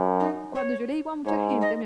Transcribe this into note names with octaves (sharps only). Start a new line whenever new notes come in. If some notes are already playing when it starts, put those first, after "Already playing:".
Already playing: F#2
D#4
C#5
G#2 C#5
D#5